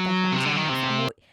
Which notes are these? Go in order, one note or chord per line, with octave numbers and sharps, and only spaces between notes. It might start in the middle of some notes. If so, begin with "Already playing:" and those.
Already playing: F#3
C3
D3
D#3
C3